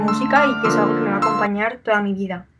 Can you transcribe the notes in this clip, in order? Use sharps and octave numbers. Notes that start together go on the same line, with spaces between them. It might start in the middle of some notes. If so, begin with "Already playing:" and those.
Already playing: D3 A3 A5
C6 E6
D6 F6
D3 F3 A#3 C6 E6
C6 E6